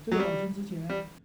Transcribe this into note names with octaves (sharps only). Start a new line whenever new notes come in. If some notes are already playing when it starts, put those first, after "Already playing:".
F#3
G3
G3